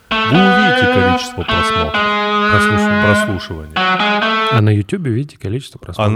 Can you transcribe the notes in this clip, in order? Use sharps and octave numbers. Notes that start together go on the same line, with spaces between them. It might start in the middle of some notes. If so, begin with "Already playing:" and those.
A3
B3
A3
G#3
F#3
G#3
A3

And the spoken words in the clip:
вы увидите количество просмотров, Прослушивание. прослушиваний. А на YouTube видите количество А просмотров?